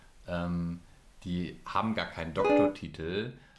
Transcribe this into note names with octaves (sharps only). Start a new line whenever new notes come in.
D4 G#4 B4